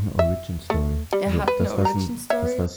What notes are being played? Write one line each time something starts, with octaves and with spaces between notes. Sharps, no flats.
E5
A3
G3
B4
A#5
C#5 E5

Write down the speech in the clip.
eine Origin Story. Er also hat das, eine Origin Story. Das, was